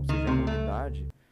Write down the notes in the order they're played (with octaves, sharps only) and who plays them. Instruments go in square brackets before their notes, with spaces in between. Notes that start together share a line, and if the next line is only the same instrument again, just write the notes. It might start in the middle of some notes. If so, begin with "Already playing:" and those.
Already playing: [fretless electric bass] C#2 C#3
[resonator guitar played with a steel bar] D#3
C3
A3